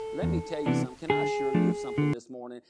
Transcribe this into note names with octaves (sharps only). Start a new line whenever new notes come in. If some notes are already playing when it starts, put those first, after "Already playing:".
Already playing: A4
E2
C3 E3 B3 D4
D3 G#4
F3 A3 D4
D3